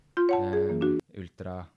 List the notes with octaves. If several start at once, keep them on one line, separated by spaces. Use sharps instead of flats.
F4 C6 G6
C#5 F#5 A5
G#4
E3 A#3
D4 F#4